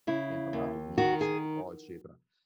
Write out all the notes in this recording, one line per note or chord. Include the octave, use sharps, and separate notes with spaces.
C#3 E4
D#2
D#3 F#4
G#4